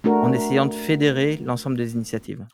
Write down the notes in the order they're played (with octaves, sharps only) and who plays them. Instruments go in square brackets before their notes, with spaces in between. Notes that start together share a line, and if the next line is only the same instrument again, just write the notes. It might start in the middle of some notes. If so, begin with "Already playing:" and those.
[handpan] A3 D4 F#4 A#4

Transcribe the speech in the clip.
en essayant de fédérer l'ensemble des initiatives.